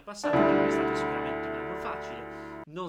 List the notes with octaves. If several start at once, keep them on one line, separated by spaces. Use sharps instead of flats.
D4
D2 D3 G3 E4